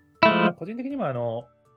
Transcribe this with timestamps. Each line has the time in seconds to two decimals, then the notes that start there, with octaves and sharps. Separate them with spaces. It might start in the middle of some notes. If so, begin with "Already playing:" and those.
0.23 E4
0.25 A3
0.28 G#3
0.31 F3